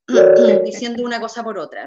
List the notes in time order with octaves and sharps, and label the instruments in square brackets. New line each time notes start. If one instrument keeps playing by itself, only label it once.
[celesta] F#4 A4 A#4 C#5 D5